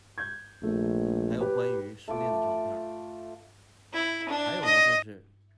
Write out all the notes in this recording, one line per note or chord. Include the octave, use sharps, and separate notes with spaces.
G6 G#6
A#1 A3
G4 B4
A3 F4 D6
E4
D4
D#5